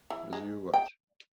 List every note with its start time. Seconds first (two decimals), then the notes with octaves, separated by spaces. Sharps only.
0.10 E3
0.33 G#3
0.74 G5